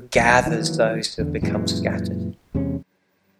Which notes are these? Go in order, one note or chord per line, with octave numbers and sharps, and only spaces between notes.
D#1 B1
D#3 E3 F#3 A#3
E2 D3
F#2 A#2 E3 G#3
E2 C3 G#3 C#4